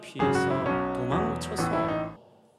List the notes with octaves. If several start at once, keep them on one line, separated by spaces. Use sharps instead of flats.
G#1 F#2 C#3 G#4
F#4
E4
B1 B2 F#3 C#4
E2 B2 F#3
A1 A2 E3 B3
E4
D#4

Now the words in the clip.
피해서 도망쳐서